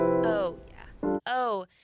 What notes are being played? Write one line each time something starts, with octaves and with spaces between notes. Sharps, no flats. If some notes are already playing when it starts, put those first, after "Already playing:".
Already playing: C3 F3 C4 E4 B4
G3 D4 F4 A4